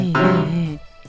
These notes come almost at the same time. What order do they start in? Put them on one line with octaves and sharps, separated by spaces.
C3 F#3 G2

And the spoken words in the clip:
うんえーえー